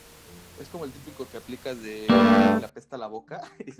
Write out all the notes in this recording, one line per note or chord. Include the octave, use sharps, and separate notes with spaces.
G2 A3 A#3